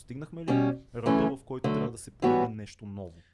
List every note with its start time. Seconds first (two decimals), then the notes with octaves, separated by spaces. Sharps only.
0.48 B2 G3 C#4
1.06 F#2 E3 A3 C#4
1.64 D3 F#3 A3
2.22 E3 G3 B3 F#4 C#5